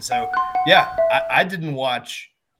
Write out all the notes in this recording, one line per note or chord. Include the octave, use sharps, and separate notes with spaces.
F#5
C6 F#6
F#5
C6 F#6
E5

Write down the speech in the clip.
So, yeah, I, I didn't watch